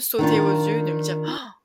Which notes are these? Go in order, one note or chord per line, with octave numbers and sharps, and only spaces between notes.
D#3 D4 F4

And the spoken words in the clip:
sauté aux yeux de me dire oh,